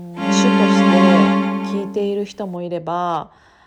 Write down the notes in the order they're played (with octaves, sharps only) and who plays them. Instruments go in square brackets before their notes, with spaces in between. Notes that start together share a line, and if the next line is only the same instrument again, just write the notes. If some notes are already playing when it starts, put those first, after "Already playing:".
[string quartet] G3 G#3 C#4 F4 A4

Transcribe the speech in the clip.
ん、主として聞いている人もいれば